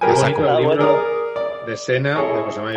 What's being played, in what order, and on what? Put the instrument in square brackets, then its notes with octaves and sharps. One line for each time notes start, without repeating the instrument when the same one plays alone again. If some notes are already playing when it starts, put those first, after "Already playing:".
[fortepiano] G4 G#4 A#4 B4 G5 G#5
G#4 A#4 D5 D#6
D5
E4 G#4 A4 C#5 D#5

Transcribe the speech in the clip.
Qué bonito el libro de Sena de José Mari.